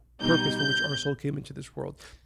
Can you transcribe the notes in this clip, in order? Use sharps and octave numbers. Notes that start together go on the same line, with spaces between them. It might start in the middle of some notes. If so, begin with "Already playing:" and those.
B2 G3 D#4 G6
G6